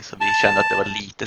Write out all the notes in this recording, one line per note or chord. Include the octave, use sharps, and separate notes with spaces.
A5